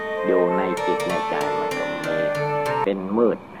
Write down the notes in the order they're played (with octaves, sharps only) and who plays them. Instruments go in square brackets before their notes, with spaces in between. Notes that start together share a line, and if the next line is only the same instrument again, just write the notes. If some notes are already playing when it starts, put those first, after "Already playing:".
Already playing: [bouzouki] A3 [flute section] D#5
[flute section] C5
A4
[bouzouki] A#3 [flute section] D5
[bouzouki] A#3
[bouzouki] A3 [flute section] A4
[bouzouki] A#3 [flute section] D4
[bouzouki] C4 [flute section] D4
[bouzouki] D#3 [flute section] D5
[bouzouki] D3 [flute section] A4
[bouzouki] C3 [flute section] A#5